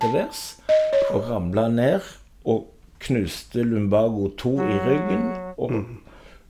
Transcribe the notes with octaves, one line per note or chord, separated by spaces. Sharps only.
A5
D#5
C#5
F#3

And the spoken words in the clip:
til værs og ramla ned. Og knuste lumbago 2 i ryggen. Og